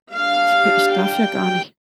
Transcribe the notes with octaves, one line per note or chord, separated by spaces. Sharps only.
G3 D4 F5
G5